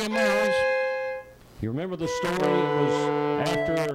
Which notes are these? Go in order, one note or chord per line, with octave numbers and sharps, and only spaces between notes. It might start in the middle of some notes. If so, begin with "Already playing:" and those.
C5 G#5
B4
D3 B4
E5